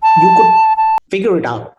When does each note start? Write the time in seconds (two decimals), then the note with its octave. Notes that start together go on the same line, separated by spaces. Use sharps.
0.02 A5
0.77 A5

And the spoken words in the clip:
you could figure it out.